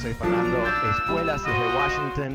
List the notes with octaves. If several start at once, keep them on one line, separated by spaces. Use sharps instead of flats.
F3 F#3 D4
E6 G6 A6
G3
F#4 C5 D#5